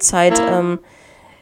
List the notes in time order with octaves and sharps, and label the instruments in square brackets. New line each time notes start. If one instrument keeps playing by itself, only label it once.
[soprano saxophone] A#3 [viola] E4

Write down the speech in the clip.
Zeit ähm,